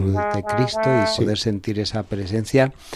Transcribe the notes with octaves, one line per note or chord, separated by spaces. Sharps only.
G#3
G#3
A3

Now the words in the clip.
cruz de Cristo y poder sentir esa presencia